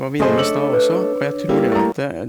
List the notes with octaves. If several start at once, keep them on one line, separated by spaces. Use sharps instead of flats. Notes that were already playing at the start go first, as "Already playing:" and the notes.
F#1 A3 G#4 C5 D#5
D4 C#5 E6 F#7
B4
G3 A#3 E4 G4
A3 A#5